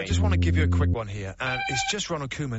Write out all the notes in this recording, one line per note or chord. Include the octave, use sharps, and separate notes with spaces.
F2
G5